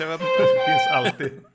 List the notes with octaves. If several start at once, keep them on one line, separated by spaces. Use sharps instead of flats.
C5
G5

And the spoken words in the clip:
Jag vet inte. Det finns alltid,